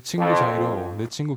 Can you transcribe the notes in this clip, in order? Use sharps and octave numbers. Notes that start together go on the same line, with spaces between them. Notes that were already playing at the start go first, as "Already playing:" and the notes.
F2
F2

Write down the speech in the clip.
친구 자이로, 내 친구